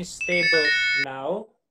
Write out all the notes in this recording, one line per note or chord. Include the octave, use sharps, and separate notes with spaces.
E7
C#7
A6
F#6
A#6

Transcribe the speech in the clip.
is stable now.